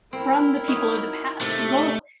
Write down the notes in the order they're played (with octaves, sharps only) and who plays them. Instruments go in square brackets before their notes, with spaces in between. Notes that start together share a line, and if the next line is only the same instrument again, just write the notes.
[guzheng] C4 [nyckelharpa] E4 A#4
[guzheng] D#4 F#4 C#5
[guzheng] C3 [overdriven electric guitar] A3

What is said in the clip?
from the people of the past, both